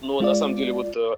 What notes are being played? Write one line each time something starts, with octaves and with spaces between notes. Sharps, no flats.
G#3 F4 D5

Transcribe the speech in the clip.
но на самом деле вот,